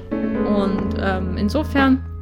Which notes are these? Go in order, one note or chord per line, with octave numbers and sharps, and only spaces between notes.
A3 C#4
A3
G#3 B3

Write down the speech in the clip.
Und ähm, insofern